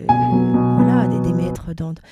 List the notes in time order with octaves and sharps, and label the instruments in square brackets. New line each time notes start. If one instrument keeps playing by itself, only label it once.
[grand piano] B2 G#5
F#3 B3
B2
F#3 B3